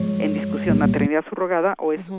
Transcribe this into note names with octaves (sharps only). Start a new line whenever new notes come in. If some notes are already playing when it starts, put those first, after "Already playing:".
Already playing: G2 F3 G#3 C#5
C2 A#2 G3 A#3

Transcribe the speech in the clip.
en discusión maternidad subrogada o es